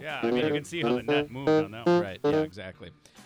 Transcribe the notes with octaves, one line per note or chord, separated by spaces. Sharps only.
A#2
B2
D#3
D3
A#2
B2
D3
D#3
F3
D3
D#3